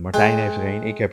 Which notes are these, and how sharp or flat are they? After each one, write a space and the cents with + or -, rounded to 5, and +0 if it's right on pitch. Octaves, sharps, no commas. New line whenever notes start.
G#3 +30 G5 +40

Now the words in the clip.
Martijn heeft er een, ik heb